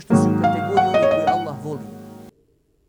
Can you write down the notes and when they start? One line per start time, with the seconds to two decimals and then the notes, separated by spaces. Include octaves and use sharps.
0.10 G#2 D#3 F#3 A#3
0.44 F5
0.77 F#5
0.94 D#5
1.02 C#5
1.11 D#5
1.27 F#5